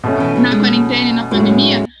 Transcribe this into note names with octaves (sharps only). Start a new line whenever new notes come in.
B2 E3 A3 C#4
E3
F#3
G#3
F#3
A2 F#3 G#3 C#4 F#4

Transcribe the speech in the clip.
na quarentena e na pandemia,